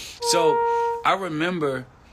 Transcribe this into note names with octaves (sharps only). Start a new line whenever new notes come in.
A#4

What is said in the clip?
So I remember